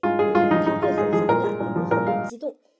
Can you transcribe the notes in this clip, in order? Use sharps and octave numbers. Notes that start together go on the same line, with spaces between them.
G#2 F4
G#3 G#4
G#2 F4
F3 D#4
G#2 D#4
G#3 F4
G#2 G#4
F3 G#4
A#2 A#4
G#3
A#2
F3
A#2 A#4
G#3 F5